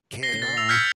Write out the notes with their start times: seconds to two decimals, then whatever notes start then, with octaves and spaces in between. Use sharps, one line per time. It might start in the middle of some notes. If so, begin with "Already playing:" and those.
0.23 A#6 C7 G7
0.42 A6
0.57 E6 F7
0.69 E6 F6 G6 G#6 B6 C#7